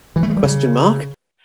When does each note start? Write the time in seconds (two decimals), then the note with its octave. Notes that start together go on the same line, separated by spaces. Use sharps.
0.16 E3
0.23 A3
0.30 G#3
0.37 G3
0.44 C#3